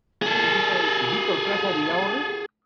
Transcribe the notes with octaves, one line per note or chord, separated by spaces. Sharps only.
G#4 A4